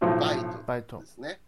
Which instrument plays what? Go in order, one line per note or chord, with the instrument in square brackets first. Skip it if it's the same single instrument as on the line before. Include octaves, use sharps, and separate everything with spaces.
[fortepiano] B1 A2 F3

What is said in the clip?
バイトですね。